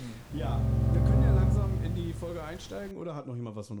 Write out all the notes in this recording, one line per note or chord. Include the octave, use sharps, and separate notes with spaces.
C2 A2